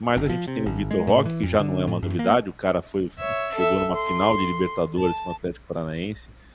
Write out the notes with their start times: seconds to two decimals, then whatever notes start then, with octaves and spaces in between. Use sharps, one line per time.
0.17 G1
0.30 F3
0.48 C3
0.66 G#1
0.91 G#3
1.07 A2
1.26 E3
1.43 F2
1.59 D3
1.87 A2
2.03 F#2
2.19 A#3
3.18 C#5 E5
3.54 A4 E5
3.96 C6
4.97 A5